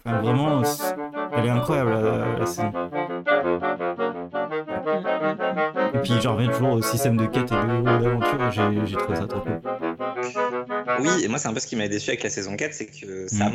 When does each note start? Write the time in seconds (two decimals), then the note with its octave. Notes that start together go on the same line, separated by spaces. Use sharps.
0.08 E3 A3 C4 F4
0.25 D3
0.43 F#3 A3 D4
0.61 D3
0.79 F#3 A3 D4
0.97 D3
1.14 F#3 A3 D4
1.31 D3
1.49 F#3 A3 D4
1.68 F2
1.84 D3 F3
2.03 F2
2.20 D3 F3
2.38 F2
2.56 D3 F3
2.73 F2
2.91 D3 F3
3.08 F2
3.26 C#3 F#3 A#3 D4
3.43 F2
3.61 C#3 F#3 A#3 D4
3.79 F2
3.96 C#3 F#3 A#3 D4
4.14 F2
4.32 C#3 F#3 A#3 D4
4.49 D#3
4.67 F#3 A3 C4 D#4
4.85 D#3
5.03 F#3 A3 C4 D#4
5.20 D#3
5.38 F#3 A3 C4 D#4
5.56 D#3
5.74 F#3 A3 C4 D#4
5.92 C#3
6.08 E3 A3 C#4
6.27 C#3
6.45 E3 A3 C#4
6.62 C#3
6.80 E3 A3 C#4
6.97 C#3
7.15 E3 A3 C#4
7.33 B2
7.50 G#3 B3 D4 F4
7.68 B2
7.86 G#3 B3 D4 F4
8.04 B2
8.21 G#3 B3 D4 F4
8.38 B2
8.56 G#3 B3 D4 F4
8.74 E2
8.91 B2 G#3 C4
9.09 E2
9.27 B2 G#3 C4
9.45 E2
9.63 B2 G#3 C4
9.80 E2
9.97 B2 G#3 C4
10.15 B2
10.34 G#3 B3
10.51 B2
10.69 G#3 B3
10.87 B2
11.03 G#3 B3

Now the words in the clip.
Enfin, vraiment, c'est- elle est incroyable, la, la saison. Mm, mm, mm, mm, Et puis, j'en reviens toujours au système de quête et de héros d'aventure et j'ai trouvé ça trop cool. Oui, et moi, c'est un peu ce qui m'a déçu avec la saison 4, c'est que ça Mm.